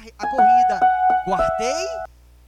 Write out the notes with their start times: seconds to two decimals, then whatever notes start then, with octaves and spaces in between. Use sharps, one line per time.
0.23 G#5
0.38 F#5
0.81 F#5
1.10 F#5
1.39 E5